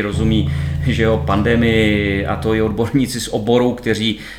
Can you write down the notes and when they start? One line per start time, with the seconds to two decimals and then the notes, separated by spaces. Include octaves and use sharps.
0.13 E2 C#3